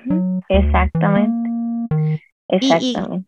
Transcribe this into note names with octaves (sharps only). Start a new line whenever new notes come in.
F#3
D2
E3
A#3
D#3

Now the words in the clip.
Exactamente. Exactamente.